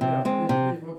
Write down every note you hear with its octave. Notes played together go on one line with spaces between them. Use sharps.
C3
G#3 C4
C3